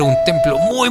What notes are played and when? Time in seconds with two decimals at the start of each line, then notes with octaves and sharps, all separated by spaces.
0.01 F#5
0.04 E5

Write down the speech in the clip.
un templo muy,